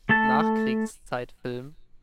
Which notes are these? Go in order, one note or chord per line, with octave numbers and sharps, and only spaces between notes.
A3 A4 A5